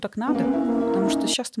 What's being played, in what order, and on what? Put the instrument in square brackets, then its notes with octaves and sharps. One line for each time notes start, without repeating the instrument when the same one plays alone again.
[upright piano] B3 [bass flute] C#4
[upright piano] A#3
B3
E4
[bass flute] A#3
[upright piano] E4
[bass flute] C#4 [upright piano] D#4